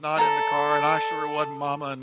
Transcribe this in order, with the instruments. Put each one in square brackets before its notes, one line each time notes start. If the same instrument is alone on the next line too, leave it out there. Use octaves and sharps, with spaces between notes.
[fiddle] A4 [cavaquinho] D5 A#5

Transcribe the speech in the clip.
not in the car, and I sure wasn't mama, and